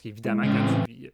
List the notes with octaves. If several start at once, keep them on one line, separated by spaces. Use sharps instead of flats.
G#3 E4
A2 C#3 G#3
E3 C4